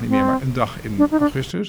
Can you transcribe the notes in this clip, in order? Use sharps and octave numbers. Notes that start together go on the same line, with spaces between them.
C4
D4
D#4
D4